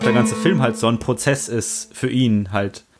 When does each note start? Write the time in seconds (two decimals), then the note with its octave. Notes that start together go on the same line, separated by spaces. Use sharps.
0.01 A3 A#4 B4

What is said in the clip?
der ganze Film halt so ein Prozess ist für ihn halt.